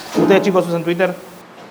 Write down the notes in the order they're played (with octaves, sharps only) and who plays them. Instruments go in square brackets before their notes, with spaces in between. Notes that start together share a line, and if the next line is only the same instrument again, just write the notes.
[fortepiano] F3 G#3 A3 D#4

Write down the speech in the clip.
¿Ustedes chicos usan Twitter?